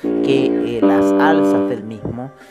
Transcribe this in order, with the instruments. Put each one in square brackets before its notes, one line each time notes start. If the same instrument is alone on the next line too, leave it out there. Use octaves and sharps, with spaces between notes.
[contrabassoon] A#1
G2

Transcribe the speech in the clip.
que eh, las alzas del mismo.